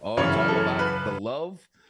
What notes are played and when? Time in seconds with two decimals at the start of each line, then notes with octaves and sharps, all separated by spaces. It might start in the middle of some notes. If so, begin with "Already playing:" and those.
0.17 F#2 C#3 E3 C#5
0.48 A4
0.79 B4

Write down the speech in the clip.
Oh, it's all about the love